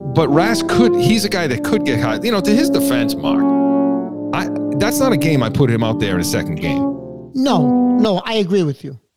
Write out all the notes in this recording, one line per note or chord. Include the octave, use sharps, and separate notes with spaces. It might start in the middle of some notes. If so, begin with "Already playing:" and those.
Already playing: E2 B2 G3
E4
G#2 F3 A#3 F4
C2 A#2 F3 A#3 D4
G#2 F3 A3 C#4
A#2 F#3 A3 C#4
A2 F3 G#3 D4
D#2 C#3 E3 G3
D#2 D3 G3 D4
D2 C3 F3 C#4
E2 B2 G3 A#3 B3